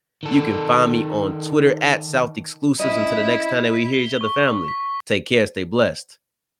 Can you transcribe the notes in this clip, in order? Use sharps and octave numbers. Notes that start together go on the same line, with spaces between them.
D#3 A4
C#4 E4 D#5
B6
G7
C#6
B6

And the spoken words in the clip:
you can find me on Twitter at South Exclusives. Until the next time that we hear each other, family, take care, stay blessed.